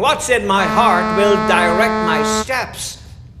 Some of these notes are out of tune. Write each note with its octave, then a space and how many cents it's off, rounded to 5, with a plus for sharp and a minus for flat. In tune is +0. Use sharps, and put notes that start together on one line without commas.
A3 -25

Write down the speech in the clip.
what's in my heart will direct my steps.